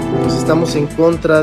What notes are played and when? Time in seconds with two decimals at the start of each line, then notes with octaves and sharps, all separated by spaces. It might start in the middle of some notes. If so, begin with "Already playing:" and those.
Already playing: C3 E3 B3 E4
0.12 C3 E3 B3 E4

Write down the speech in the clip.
pues estamos en contra